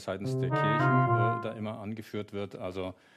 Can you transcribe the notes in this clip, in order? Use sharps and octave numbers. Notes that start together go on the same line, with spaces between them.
C3
D3 D#4
C3 F4
A#2 F4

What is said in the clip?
seitens der Kirchen äh, da immer angeführt wird. Also